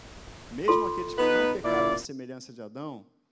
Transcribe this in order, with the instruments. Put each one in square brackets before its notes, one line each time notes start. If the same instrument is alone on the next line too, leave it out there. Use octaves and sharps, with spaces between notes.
[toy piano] F4 A4 C6
[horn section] B3 D#4 B4
A#2 E4 D5